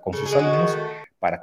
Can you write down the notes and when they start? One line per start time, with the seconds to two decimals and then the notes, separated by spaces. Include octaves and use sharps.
0.13 C#3 A4
0.26 G#4
0.32 G#3
0.39 F#4
0.53 D#3
0.73 A3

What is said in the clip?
con sus alumnos, para